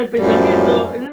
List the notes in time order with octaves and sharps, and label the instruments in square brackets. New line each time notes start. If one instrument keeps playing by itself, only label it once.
[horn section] F#2 A2 F3 G3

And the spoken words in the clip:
el pensamiento, en el